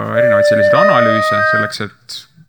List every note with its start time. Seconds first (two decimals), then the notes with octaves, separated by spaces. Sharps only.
0.14 D5
0.75 D#5
1.39 G6